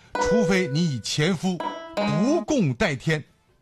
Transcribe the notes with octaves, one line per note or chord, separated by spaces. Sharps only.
B4
E4
G#3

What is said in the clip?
除非你以前夫不共戴天，